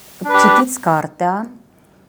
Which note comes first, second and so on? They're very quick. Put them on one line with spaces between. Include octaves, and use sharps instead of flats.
D4 B4 G4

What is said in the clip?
citiți cartea